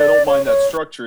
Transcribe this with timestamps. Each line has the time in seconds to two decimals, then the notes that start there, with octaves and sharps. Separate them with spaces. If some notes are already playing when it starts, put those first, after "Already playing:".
Already playing: D5
0.26 C#5
0.46 C#5